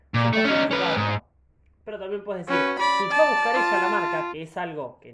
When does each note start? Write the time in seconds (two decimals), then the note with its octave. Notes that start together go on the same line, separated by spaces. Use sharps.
0.14 A#2
0.33 A3
0.44 C#4 D#4
0.71 C#4 B4
0.97 G#2
2.48 C#4 F#4 B4
2.79 D5 B5
3.11 A5
3.53 F4